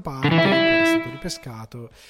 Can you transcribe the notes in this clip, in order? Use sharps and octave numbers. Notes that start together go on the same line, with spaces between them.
D3
E3
E4
G3
E4